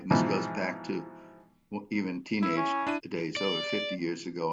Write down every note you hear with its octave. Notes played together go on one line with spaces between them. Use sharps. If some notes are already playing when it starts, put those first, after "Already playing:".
G#2 B2 E3 F3
E4 E5
C#4
D4 E4 D#7
D5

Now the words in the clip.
And this goes back to even teenage days, over 50 years ago.